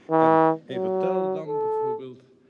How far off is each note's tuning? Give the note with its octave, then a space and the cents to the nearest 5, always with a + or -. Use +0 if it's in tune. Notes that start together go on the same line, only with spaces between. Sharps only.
E3 -45
F#3 +25
A4 -15